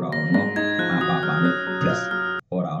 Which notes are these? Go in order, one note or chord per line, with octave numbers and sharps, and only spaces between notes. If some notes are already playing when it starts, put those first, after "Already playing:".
Already playing: F#3
A#3 A#6
G#2 A#6
D#4 G#6
F3 F#6
F#4 D#6
F#3 F6
C#4 F#6
F#3
D#6
F4 F6
F#3 F6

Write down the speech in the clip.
ora ono apa-apane blas. Ora